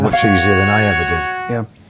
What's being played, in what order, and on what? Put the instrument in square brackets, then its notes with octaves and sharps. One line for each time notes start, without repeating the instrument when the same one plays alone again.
[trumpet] F#4 [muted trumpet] C#5 [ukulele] F5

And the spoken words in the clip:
much easier than I ever did. Yeah.